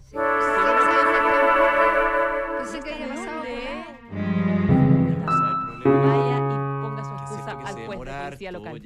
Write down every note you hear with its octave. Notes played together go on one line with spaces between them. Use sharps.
D4 E4 A4 C#5
A#3
G2 F3 G#3
C#3 E3 C4
E6
C#3